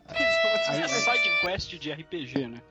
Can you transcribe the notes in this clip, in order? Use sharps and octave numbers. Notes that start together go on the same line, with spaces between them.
E5
D5